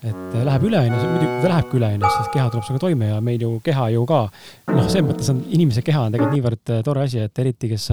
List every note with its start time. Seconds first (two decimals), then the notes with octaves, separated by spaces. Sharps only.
0.08 F#2
0.88 B2 F#5
2.02 A#4 C5 G#5 D6 D#6
4.68 F3 F#3 A3 B3 D#4
6.18 C#4 D4 G#4